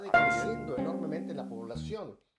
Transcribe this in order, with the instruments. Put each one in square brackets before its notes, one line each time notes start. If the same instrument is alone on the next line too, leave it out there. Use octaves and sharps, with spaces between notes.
[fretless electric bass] D2 A#2 [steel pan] F5
[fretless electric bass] G3 C4 C#4
D#2